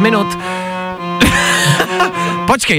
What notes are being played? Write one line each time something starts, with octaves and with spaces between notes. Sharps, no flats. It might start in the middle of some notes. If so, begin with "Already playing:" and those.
Already playing: F3 F4
F#3 F#4
F3 F4
F#3 F#4
F3 F4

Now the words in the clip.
minut. Počkej,